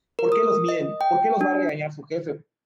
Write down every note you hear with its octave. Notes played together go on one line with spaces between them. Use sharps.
A#4
D#6
D#5
G5
D4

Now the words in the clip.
por qué los miden, por qué los va a regañar su jefe,